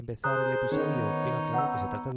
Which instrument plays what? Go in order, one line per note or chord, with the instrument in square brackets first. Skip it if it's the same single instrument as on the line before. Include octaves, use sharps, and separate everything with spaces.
[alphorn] G#4 [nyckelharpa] C5 [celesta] A#5 D#6 F#6
[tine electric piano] D#3 C#4 [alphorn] B3 [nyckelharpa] D#4 C#5
[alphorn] B3 [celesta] F#5 A#5 E6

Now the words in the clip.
empezar el episodio, quiero aclarar que se trata de